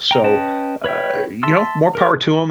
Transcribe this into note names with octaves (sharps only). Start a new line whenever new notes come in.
G5 A#5
C#4 B4 D#5 G5 A5
B4 C#5 E5 G5
E5 A5 C6 E6
A#4